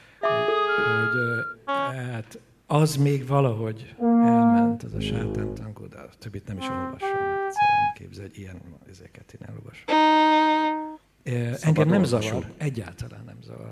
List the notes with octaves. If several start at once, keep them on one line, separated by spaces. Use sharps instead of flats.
G#4 E5 D6
A4 D#6
F6
C#4
A#3
G#1
C4
G4
G#5
D#4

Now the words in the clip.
hogy, hogy hát az még valahogy elment, az a sátántangó, de a többit nem is olvasom. Hát nem képzel, hogy ilyen ezeket én elolvasok. Szabad Engem nem zavar, egyáltalán nem zavar.